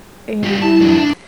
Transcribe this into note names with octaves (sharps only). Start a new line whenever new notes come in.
F4 G4
E4 A5
F2 D4
D4